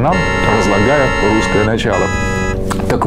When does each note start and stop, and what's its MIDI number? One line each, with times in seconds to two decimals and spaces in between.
0.12 1.65 61
0.12 1.65 69
0.12 1.65 70
0.12 1.65 82
0.12 1.65 84
0.12 1.65 88
1.92 2.51 80
1.92 2.51 83
1.92 2.51 87
1.92 2.51 88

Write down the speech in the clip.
нам, разлагая русское начало. Так